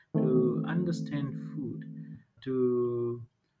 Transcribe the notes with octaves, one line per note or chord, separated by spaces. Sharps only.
D#3 E3 A3 C4